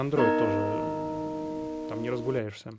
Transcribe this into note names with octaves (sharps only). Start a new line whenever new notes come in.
B3 D#4 A#4 D#5 A#5 G#6